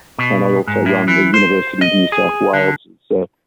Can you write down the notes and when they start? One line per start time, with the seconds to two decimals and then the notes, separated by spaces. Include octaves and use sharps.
0.18 B2
0.67 G#2
0.86 A2
1.08 E3
1.34 C5
1.81 D#5
2.12 G#4
2.53 D3